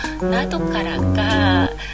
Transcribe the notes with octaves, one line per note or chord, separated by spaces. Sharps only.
F#3
E3
F#2
F#2